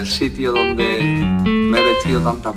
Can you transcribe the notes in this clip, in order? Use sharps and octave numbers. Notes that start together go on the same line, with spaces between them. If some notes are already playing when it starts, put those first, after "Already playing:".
G4
G3
D#3
F#2
A3
C5
E2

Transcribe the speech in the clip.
el sitio donde me he vestido tantas